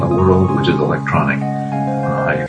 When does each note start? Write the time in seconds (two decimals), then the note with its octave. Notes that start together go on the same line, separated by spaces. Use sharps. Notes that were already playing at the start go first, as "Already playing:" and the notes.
Already playing: C#3 G#3 C#4 G#5 C6
0.11 D#6
0.18 A#5 C#6
0.44 C#6
0.49 C#3 G#3 C#4 G#5 C6
1.10 C#3 G#3 C#4
1.41 D#5 F#5
1.72 C#3 G#3 C#4 F5 G#5
1.88 C5
2.03 C5
2.18 C5